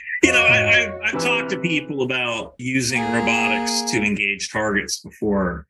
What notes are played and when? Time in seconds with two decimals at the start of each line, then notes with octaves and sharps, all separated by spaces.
0.24 F2 F#4 C#5 D#5 F5
1.13 C3 E3 B4 E6
2.92 A#3 G#4